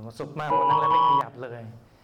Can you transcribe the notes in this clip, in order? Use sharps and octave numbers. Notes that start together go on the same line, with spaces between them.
D#4 A#4 C#5 G#5 B5
A#5 C#6
C#6
G#5 B5